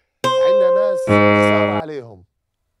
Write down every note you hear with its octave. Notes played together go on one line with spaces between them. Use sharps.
C5
G#2